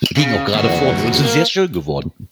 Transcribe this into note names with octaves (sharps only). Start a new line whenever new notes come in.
C#3
D#2 F#4
A#3